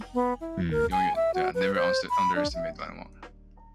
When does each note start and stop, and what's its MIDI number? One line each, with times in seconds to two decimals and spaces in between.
0.14 0.34 59
0.41 0.61 64
0.71 0.86 70
0.92 1.14 80
1.16 1.31 76
1.34 1.49 66
1.55 1.72 71
1.75 2.00 72
2.10 2.34 83
2.36 2.48 62
2.54 2.69 76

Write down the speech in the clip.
嗯，永远对啊，never under underestimate 篮网。